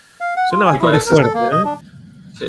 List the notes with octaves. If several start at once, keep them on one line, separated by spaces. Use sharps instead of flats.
F5
F#5
F4
G#5
E4
A4
A#4
A4
A#3
D#5
D4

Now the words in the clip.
Suena bastante fuerte, ¿eh?